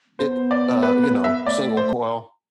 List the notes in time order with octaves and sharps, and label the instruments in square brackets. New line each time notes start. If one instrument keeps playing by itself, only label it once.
[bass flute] B3 [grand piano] C5
[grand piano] D5
B4
B4
E5
[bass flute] A3 [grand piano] D5
[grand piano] C5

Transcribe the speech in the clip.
it, uh, you know, single coil